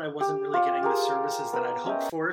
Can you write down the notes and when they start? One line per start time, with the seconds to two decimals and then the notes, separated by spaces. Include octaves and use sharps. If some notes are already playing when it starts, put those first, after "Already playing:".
0.21 G4
0.54 F4 C#5
0.83 G4 G#4 A#4
1.53 B3 A#4
1.85 C#4 D#5 E5 G5